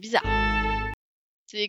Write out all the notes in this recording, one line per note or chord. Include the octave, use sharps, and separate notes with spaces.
G#1 A4 A5